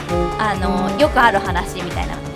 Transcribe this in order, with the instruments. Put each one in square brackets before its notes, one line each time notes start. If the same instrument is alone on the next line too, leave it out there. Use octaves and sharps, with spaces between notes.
[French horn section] F3 [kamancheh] G#4
[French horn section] G3 [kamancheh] G#4
[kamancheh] G4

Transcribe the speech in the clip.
あのよくある話みたいな